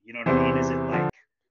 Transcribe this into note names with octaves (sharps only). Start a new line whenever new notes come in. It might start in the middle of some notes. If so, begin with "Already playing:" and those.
E2 C3 E3 C5
D3 F3